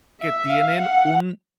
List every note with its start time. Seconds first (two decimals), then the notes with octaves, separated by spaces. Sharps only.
0.21 E5
0.50 F5
0.79 F#5